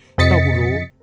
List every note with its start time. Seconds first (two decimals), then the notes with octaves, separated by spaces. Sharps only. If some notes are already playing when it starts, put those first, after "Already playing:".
0.18 F2 C3 D#5 A6 B6 C#7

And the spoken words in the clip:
倒不如